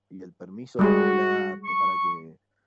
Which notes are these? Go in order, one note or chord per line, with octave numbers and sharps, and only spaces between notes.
G3 G#3 F#4 G#4
C#6